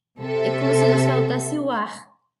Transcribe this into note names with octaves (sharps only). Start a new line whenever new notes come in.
C3 A4 E5